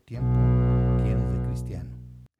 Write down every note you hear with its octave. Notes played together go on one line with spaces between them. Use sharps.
B1 B2